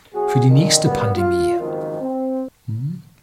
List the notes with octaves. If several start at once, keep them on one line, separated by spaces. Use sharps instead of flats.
B2 F#3 F#4 G#4
F2 A#2 D3 D#3
G3 A#3 B3
F4
F#1 F2 G#2 D#3
C4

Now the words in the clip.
für die nächste Pandemie. Hm,